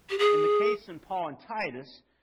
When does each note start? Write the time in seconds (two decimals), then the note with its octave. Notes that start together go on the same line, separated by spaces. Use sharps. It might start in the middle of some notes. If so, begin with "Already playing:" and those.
0.09 G4
0.18 G#4